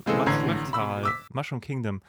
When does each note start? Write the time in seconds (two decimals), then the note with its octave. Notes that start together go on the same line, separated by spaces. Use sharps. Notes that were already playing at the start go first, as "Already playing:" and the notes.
0.06 C#3 E3 G#3 C4 G#4 A4
0.26 A1 D3 E3 A#5 G#6 C7
0.73 B5 E6
1.03 D6 E6 B6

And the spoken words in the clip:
Mushroom Tal, Mushroom Kingdom.